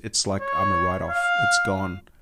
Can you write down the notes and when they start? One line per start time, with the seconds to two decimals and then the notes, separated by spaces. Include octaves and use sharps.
0.41 C#5
1.10 F5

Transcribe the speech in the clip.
it's like I'm a write off. It's gone.